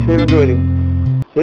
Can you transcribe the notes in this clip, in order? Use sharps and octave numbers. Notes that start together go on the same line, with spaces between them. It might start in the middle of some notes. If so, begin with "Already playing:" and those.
Already playing: C2 A#2 A#3
D4
F2 C3 C4
C3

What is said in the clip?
все время говорим. Все